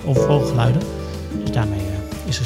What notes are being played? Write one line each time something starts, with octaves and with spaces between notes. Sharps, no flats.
D3 G3 E4 A4 B4 C#5
G#3 D#4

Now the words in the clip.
over vogelgeluiden. Dus daarmee uh, is de